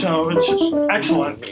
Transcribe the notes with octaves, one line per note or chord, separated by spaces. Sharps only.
B4
G4
E4
D4
E4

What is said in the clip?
So Oh, it's awesome. excellent.